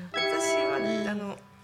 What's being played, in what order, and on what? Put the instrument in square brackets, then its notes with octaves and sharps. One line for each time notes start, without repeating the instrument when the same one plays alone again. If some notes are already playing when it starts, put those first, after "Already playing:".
[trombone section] D#4 E4 G4 [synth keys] E5 G#6 C#7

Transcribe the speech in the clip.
私は、うんあの